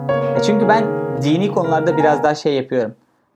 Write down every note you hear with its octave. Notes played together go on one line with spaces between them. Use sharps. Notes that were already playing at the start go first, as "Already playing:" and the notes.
Already playing: C#3 B3
A#3 C#5
A#3 A#4
D#3 G#4
D#3
C#3
G#3
C#3 A#4
B3 A#5
G#5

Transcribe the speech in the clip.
Ya çünkü ben dini konularda biraz daha şey yapıyorum.